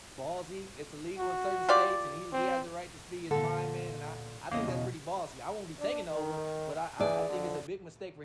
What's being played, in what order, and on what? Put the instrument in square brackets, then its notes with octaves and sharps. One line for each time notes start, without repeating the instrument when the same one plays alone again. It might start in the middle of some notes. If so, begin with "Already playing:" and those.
[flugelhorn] F#4
[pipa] F4 G4 D5
[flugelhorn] C4
[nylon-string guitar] A#2 A4 [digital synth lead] D3
[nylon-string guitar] E2 C#3 D#5 [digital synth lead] A#3
[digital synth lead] B2
[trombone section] D4
D#3
[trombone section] E3 [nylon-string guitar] G#4 D5
[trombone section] F2 D3 F3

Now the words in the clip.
ballsy. It's illegal in certain states, and he, he has the right to speak his mind, man. And I, I think that's pretty ballsy. I won't be taking over, but I, I, I think it's a big mistake for